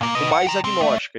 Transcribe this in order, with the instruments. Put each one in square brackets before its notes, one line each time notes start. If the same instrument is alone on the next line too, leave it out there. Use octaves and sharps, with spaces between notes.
[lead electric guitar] A#2 A#3
B4 D#5
F#2 F#5
G5 A#5
C2 C4
A3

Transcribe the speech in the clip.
o mais agnóstica.